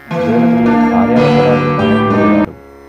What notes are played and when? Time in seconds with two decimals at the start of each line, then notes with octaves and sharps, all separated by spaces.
0.11 E3 A#3
0.66 D4
1.16 D3 F#3 B4
1.79 A2 G4
2.10 G#3 D4 D#4